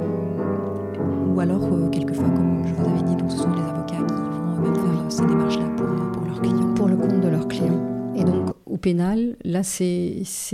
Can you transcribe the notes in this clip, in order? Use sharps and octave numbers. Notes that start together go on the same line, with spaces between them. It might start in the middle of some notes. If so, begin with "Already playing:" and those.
Already playing: G2 D#3 G#3 B3 E4
G2 D#3 G#3 B3 E4
F#2 C#3 E3 A3
F#2 C#3 E3 A3
G1 F2 C3 F3 A3
G1 F2 C3 F3 A3
A2 E3 A3 D4
A2 E3 A3 D4
D#2 D#3 G3 A#3
D#2 D#3 G3 A#3
A#2 F#3 A#3
A#2 F#3 A#3
B2 G3 B3 E4
B2 G3 B3 E4
F#2 D3 F#3 A3 D4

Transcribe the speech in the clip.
ou alors, quelquefois, comme je vous avais dit, donc ce sont les avocats qui vont eux-mêmes faire ces démarches-là pour, pour leurs clients. Pour le compte de leurs clients. Et donc, au pénal, là, c'est